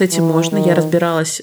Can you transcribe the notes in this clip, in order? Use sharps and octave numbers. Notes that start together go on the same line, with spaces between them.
E3
D#3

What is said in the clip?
этим можно. Я разбиралась